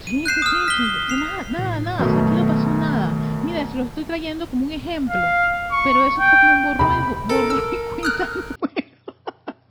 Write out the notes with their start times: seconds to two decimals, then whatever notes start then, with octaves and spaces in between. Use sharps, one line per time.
0.07 D#7
0.26 F#6 G6 C7 E7
0.42 D#6 F6
0.68 B6 G7
1.09 C7 F7
1.59 A2
1.99 F#2 B2 D#3 A3
5.09 F5
5.71 C#6
6.18 G5
6.79 D#2 C3 B5
7.30 A4 A#4
7.50 E6
8.03 D#6 F6 F#6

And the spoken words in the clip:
Sí, sí, sí, sin, nada, nada, nada, o sea, aquí no pasó nada. Mira, se lo estoy trayendo como un ejemplo, pero eso fue como un borrón y, borrón y cuenta nueva.